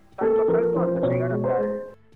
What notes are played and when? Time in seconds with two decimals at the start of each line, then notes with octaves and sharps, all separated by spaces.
0.21 A#3 A4
0.48 F3 A#4
0.76 F3 C5
0.95 C5
1.03 B2 C#5
1.30 G#3
1.44 C5
1.57 G#3